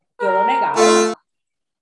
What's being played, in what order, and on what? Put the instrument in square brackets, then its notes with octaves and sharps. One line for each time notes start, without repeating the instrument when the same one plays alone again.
[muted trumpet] A#4
[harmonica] A3 [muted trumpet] F4